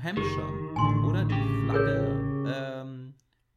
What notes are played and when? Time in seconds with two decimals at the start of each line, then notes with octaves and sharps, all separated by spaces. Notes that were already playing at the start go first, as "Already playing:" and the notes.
0.17 F#1 D#3 G4
0.76 A1 A2 D3 G#5 C6
1.30 C#3 G4
1.72 G#4 A#4 C#5